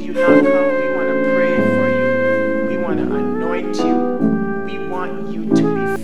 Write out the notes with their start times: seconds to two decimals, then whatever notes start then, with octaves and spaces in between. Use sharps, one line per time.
0.16 C5
0.43 C#5
0.70 C5
3.08 G#4
3.35 A4
3.62 G#4
3.89 G4
5.48 G4
5.62 G#4
5.76 G4